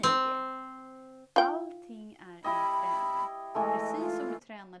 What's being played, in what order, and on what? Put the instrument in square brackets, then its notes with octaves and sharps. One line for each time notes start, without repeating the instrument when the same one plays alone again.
[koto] C4
[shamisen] F4 G5
[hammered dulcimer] E4 G4 D#5 [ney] B5
[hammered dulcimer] E3 G#3 A3 [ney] D#5
[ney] F4